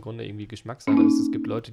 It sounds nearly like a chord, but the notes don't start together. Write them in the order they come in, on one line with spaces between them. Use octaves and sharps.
C#4 A#3 D#4